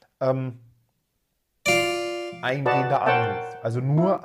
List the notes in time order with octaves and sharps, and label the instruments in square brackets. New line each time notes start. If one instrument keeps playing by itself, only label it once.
[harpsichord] F4 D5
[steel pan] F#4 B4 D5 D#5 F#5 A5
A#4 C5 C#5 F#5 G5 A5
E4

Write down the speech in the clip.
ähm, eingehender Anruf. Also nur